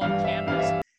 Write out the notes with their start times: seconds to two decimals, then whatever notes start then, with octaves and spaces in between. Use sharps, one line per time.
0.01 G2 E3 G3 F5
0.24 E5
0.47 G2 E3 G3 F5
0.59 E5